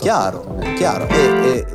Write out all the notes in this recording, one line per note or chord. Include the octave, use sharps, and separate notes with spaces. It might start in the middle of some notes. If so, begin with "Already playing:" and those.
C4 A4
F3 G3 A3 G4 F5 F#5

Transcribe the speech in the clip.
Chiaro, chiaro. E, e